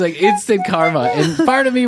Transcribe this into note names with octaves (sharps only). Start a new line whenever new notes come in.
G#5
F#5
F5
F#5
G5